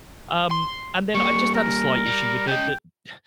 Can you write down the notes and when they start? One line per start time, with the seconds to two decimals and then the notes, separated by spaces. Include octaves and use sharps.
0.51 C6
1.15 G3 A#3 C#6
1.55 A#4
2.06 G3
2.47 C#4 D#5 G5